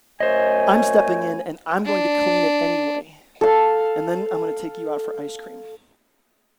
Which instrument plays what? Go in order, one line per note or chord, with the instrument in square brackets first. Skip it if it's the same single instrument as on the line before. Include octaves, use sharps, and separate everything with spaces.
[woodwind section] F#2 A3 G#5 [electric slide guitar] C5 D#5
[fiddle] D4
[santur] A4 F5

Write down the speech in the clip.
I'm stepping in and I'm going to clean it anyway. And then I'm going to take you out for ice cream.